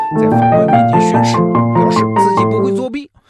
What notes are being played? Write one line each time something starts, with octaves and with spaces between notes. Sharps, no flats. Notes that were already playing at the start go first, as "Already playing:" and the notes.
Already playing: A5
D#3 A3
A#2 G5
G5
F3 A3 D#5
G5
A#2 F5
F3 A3 A5
A#2 A5
F3 A3 C6
A#2 C6
F3 A3 A#5
A2 C6
G3 A#5
A2 C6
G3